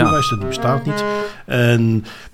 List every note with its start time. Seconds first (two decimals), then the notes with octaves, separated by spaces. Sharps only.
0.04 D#6
0.39 C3
0.57 A#3
0.87 G#3